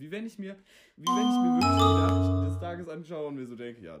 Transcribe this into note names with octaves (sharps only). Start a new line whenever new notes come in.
B3 C6
F#2 G#5 E6
A4 D6 D#6